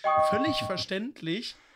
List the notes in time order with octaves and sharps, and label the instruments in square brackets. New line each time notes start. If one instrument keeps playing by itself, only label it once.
[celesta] D#5 G5 C#6 D#6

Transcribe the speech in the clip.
Völlig verständlich.